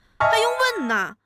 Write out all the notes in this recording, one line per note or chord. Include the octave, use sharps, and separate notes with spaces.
D#5 E5 G#5 A5 C#6 F6